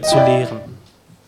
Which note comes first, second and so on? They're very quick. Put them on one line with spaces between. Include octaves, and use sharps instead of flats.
D#5 G5 E4 D5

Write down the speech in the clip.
zu lehren.